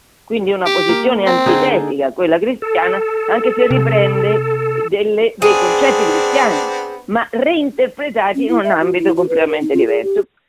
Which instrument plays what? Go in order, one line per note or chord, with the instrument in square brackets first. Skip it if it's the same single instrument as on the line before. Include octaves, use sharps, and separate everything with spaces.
[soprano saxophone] G4
[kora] A#3
[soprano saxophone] C4
[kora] D3 D#4 G#4
[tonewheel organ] A4
[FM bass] C3
[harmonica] B3 C4 D4 [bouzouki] G#4
[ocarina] C#4
E4
E5
F#4
E4
F#4
B4
A#4
D#4
F4
G#4
G4